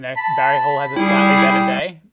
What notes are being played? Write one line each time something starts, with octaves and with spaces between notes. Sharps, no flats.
A5 B5
G3 E4 G#4 G5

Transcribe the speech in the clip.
know, Barry Hall has a slightly better day.